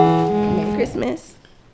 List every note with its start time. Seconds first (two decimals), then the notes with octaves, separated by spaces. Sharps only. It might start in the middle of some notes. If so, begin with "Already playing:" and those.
Already playing: E3 G#4 B4 F#5
0.31 G#3